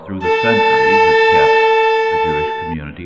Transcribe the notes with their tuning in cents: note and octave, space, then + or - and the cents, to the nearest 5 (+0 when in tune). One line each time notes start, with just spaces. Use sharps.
A4 +30 A5 +0